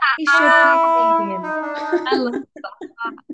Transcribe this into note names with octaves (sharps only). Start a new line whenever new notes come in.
E4
D#4
D4
D#4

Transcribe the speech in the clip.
he should be a comedian. I love that.